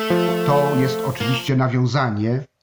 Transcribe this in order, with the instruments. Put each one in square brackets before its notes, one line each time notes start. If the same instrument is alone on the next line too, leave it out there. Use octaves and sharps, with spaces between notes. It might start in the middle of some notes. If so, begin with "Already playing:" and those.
Already playing: [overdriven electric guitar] A3
[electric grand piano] F3
F3
[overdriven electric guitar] A#3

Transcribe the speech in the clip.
To jest oczywiście nawiązanie